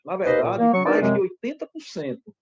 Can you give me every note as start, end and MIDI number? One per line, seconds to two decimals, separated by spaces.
0.25 0.38 39
0.25 0.38 71
0.25 0.38 72
0.25 0.38 75
0.41 0.53 46
0.59 0.70 58
0.73 0.81 54
0.73 0.81 85
0.85 1.00 51
0.85 1.00 59
0.85 1.00 62
0.85 1.00 63
0.85 1.00 70
0.85 1.00 74
1.01 1.14 42
1.01 1.14 48
1.01 1.14 56
1.01 1.14 60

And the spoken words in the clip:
Na verdade, mais de 80%